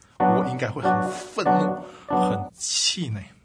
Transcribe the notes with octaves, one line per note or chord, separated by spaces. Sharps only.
F#3 B3 D4 F#4 D5
F#3 B3 D4 F#4 D5
F#3 B3 D4 F#4 D5
F#3 B3 D4 F#4 D5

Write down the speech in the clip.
我应该会很愤怒、很气馁，